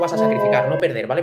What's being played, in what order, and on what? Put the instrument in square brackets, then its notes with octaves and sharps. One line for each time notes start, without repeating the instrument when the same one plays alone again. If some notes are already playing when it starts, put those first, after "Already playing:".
Already playing: [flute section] E5 B5
[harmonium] A3 [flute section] C5
[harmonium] G#3
[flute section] C#5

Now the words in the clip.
vas a sacrificar, no perder, ¿vale?